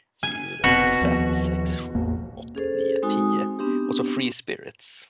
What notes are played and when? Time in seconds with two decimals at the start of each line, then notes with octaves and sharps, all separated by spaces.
0.23 G#5
0.64 F1 B2 B3 C4 F#4
1.01 D#2 F3 B3
1.95 A1 E2 A#3
2.55 C#4 G#4 A4 C5
3.03 G#3 C4 D#4 F#4 G#5 D#6
3.59 B3 C4 D4 G4